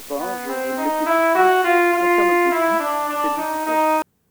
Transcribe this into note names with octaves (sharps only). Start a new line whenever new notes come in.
B3
C4
D#4
E4
F#4
F4
F4
E4
D4
D4
D#4
D#4